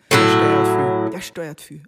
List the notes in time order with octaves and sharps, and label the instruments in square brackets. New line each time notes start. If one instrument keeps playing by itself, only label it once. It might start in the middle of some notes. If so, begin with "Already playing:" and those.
[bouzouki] A2 F#3 E4